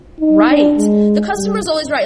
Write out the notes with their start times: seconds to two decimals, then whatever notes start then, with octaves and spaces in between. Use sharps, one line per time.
0.20 D#4
0.49 D4
0.78 G#3
1.36 G3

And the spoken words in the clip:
right. The customer's always right.